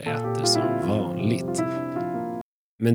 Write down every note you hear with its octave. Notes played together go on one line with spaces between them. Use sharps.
A#2 A4
A#2 G4
G3 F4
E4
C4 F4
F2 F4
F2
C3
G3
F4
C3 E4
D4
F3 F4
A#3